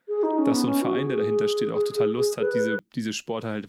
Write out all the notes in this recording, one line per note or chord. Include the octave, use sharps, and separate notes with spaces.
G#4
D#4
C#4
B3
C#4
F#4
G#4
G#4
B4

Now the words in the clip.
dass so ein Verein, der dahinter steht, auch total Lust hat, diese, diese Sporte halt